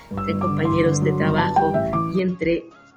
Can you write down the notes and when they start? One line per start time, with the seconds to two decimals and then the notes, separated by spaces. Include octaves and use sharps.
0.11 G2
0.17 E6
0.29 G1
0.41 D6
0.47 D3
0.65 G2 C6
0.84 D3
1.01 F#3
1.20 G1
1.38 G2 A5
1.56 G3 G5
1.74 A1 E5
1.93 E3 D6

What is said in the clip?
entre compañeros de trabajo y entre